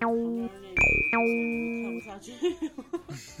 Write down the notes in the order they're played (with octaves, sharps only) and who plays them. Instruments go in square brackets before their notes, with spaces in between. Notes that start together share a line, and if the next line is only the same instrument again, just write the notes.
[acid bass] A#3
[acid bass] D1 [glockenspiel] D7 D#7
[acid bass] A#3